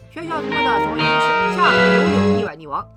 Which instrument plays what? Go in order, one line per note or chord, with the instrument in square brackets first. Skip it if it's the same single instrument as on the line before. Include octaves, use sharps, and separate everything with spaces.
[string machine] D#3 G#3 C4
[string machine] D#2 D#3 [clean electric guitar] A#4
[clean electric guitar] A#4 D#5 [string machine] E5
[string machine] F#3 G#4 E6
[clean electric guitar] B4 E5 F5
G2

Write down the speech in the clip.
学校通报的死亡原因是下河游泳意外溺亡。